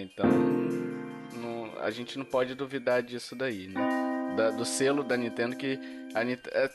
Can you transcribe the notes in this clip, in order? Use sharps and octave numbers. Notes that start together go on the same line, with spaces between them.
C3 D#3 F3 A3 C4 D4
C4 E4 C5 D#5